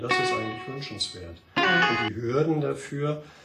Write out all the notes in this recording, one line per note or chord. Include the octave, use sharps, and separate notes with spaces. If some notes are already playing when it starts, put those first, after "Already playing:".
F#4
F4
F#4
G#4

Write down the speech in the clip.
Das ist eigentlich wünschenswert. Ja. Und die Hürden dafür